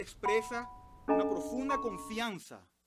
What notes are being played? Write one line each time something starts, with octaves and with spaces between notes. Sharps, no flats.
F#5 B5
C#4 D4 A4 D#5 G#5 A#5
A#5 C#6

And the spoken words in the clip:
expresa una profunda confianza